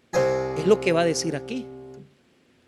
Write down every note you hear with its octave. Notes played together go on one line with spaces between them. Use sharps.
C2 C3 C5 D#5 G#5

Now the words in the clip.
Es lo que va a decir aquí.